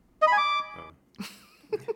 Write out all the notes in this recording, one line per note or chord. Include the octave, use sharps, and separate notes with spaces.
D#5
B5
G#5
D6